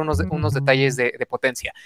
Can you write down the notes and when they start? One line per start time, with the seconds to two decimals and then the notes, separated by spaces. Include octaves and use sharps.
0.13 F2
0.23 F#3
0.32 E3
0.42 G#2
0.52 C#3